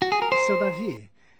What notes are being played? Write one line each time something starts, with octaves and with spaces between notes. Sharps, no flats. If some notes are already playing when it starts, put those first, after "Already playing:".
F#4
G#4
A#4
C5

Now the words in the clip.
Seu Davi,